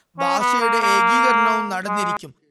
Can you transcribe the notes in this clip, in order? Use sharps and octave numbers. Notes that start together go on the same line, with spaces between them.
C#4
B3
A#3
A#3
G#3